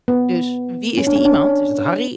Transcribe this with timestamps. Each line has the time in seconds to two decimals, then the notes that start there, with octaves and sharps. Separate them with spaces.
0.08 B3
0.98 C#4
1.07 D4
1.16 C#4
1.25 D4
1.34 C#4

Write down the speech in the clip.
Dus wie is die iemand? Is dat Harry?